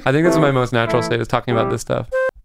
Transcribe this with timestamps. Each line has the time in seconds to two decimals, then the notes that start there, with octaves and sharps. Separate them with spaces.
0.22 C3 E3 A3 E4
0.85 E3 A3 E4
1.49 C3 G3 E4 G4
2.12 C5